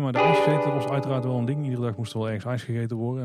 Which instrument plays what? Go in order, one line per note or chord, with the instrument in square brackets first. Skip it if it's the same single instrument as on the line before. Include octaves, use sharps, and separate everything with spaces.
[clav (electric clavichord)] D4 G4 G#4 B4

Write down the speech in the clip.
Maar de ijsjes eten was uiteraard wel een ding. Iedere dag moest er wel ergens ijs gegeten worden.